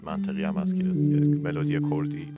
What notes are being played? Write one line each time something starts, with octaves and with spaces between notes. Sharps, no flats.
G3
F#3
D3
D3